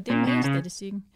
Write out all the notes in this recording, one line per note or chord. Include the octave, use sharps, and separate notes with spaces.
A#2
B2
C#3